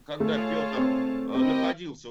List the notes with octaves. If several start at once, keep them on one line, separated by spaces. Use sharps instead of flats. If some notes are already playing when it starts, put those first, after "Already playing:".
A3 F4 G#4 C#5 F5 A5
C4
C4 E4 G4 A#4 D#5 G5